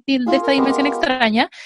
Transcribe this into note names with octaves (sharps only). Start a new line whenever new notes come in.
E4 F4 G#4
A#4
G#3 B3 G4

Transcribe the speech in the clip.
del, de esta dimensión extraña,